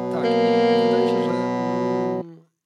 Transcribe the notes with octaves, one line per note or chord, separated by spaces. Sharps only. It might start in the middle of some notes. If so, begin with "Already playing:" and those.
Already playing: B2 F#3
A#3